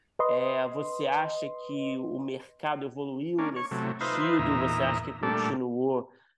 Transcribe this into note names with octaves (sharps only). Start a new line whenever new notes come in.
B4 D#5 C6
A#3 C#4 D4
C#5 C#6
C3 F#3 A3
D#4 F4 B4 C5 E5
E2 A#2 D#4 E5 A#5
A#2 G3 A3 D4 A4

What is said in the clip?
É, você acha que o mercado evoluiu nesse sentido? Você acha que continuou